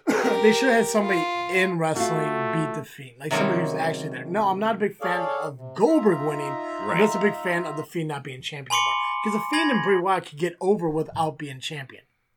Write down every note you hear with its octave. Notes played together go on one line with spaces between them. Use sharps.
G4 A#4
F4
A3 F4 F#4
C3 D#3 F#3 G#3 A#3 C#4
G#4 A4 C#5 D5 F5
C3
D#4 F4 E5 A#5
G#5 B5 C6 D6 C#7
G#5 B5 G#6 A#6 F#7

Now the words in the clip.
they should have had somebody in wrestling beat the Fiend, like somebody who's actually there. No, I'm not a big fan of Goldberg winning. Right. I'm just a big fan of the Fiend not being champion anymore. Because the Fiend and Bray Wyatt could get over without being champion.